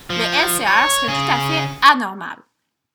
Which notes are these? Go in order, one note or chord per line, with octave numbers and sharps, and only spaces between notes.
F3
C#5
C#3 G#4